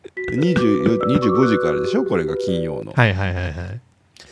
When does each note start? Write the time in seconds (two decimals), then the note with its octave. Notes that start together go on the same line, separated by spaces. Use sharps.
0.17 F#4 B6
0.38 B4
0.58 F#4 D6
0.80 B4
1.00 D5 E6
1.22 F#4 C#6
1.29 D6
1.35 E6
1.43 B4 F#6
1.64 F#4
1.85 G4
2.06 G4
2.28 B4
2.48 D5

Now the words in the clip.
24 25時からでしょ？これが金曜の、はいはいはいはい